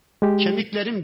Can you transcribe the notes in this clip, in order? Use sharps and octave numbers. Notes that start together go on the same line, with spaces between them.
G#3 G4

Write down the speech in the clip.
Kemiklerim